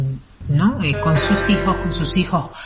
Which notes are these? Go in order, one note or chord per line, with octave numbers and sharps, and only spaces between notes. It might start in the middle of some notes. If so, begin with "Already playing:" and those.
F2 B2
F#1 C4
G#3
E3 F3 G3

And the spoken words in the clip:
¿no? Eh, con sus hijos, con sus hijos